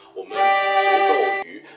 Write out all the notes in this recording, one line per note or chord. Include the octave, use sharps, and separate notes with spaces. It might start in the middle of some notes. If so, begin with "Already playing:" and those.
G4 D5 D#5 G5 B6